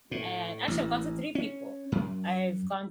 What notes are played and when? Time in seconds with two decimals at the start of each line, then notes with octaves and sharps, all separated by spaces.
0.11 A2
0.68 A1
1.35 C#4
1.92 F#2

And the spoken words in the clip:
and actually I've gone to three people. I've gone